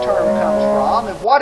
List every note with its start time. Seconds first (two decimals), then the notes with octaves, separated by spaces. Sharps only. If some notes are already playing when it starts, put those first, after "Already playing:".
Already playing: B2
0.09 F#3
0.24 G#3
0.40 G#3
0.55 C#3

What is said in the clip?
term comes from and what